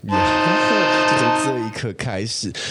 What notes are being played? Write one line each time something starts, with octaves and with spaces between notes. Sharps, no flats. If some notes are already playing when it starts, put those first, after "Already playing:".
D#4 C5 A5